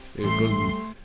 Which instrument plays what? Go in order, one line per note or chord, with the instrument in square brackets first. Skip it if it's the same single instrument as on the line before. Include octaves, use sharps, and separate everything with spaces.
[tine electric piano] A1 [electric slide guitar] G3 A4 [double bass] A3 [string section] C6